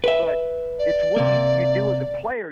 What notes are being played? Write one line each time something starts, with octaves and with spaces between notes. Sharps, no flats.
B4 E5
D5
C3 A#3